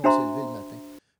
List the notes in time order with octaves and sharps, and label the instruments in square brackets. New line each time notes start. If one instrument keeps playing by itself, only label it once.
[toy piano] D4 F#4 C5 E5 A#5 C6